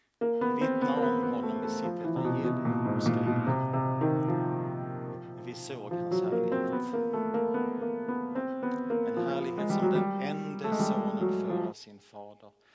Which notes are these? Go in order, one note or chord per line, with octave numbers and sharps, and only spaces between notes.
A#3
B3
C4
B3
A#3
B3
B3
A3
A3
F3
E3
C3
B2
B2
A#2
G#2
A#2
B2
C3
C3
D#3
F3
F3
F#3
A#3
C4
B3
A#3
A3
A#3
B3
A#3
B3
C4
B3
A#3
F3
G#3
G3
F#3
G3
A3
G#3
G3
F#3
F3